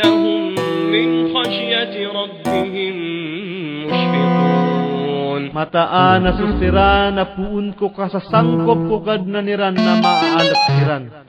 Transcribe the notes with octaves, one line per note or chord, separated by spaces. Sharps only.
E4
E3
G3
E2
F3 B3
C#3
A2
G1
G#3
A#1
E2
C2
E3
A3
G5
E4
C#5
G#5
C#3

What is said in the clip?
هم من خشية ربهم مشفقون Mataan na susiran na puun ko kasasangkop ko kad na niran na maaalaksiran.